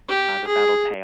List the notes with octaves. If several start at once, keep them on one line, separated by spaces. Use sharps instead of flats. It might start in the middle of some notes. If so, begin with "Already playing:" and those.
G4
G#4